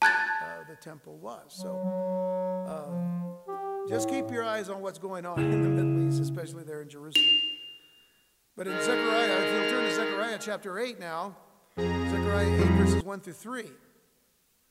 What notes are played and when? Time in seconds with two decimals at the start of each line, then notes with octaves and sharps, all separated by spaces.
0.02 A5 F#6 G#6 A6
1.55 F#3
1.84 F#3
2.84 F3
3.48 G4
3.88 A2
5.36 C#3 E4 G#4
7.15 F7
8.68 D#3 G#3 F6
11.77 F2 G#4 A#5
12.59 F3 G3 E4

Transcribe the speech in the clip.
uh, the temple was. So uh, just keep your eyes on what's going on in the Middle East, especially there in Jerusalem. But in Zechariah, if you'll turn to Zechariah chapter 8 now, Zechariah 8, verses 1 through 3